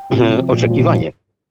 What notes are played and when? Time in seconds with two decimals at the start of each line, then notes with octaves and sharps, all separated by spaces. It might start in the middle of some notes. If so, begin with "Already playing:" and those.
Already playing: G5
0.10 C3
0.30 F3
0.51 A#2
0.70 F3